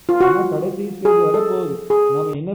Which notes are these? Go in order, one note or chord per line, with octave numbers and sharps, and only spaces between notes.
F4
F#4
G#4
A4
G#4